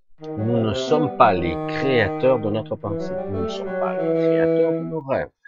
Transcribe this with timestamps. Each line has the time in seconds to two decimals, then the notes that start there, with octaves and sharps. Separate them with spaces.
0.21 D#3
0.37 F#3
0.53 C3
0.70 C3
0.87 B3
1.02 G3
1.18 F#3
1.35 D#3
2.83 E3
2.99 F#3
3.16 G3
3.32 A3
3.48 G3
3.64 F#3
3.81 F#3
3.97 E3
4.14 E3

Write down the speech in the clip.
nous ne sommes pas les créateurs de notre pensée, nous ne sommes pas les créateurs de nos rêves,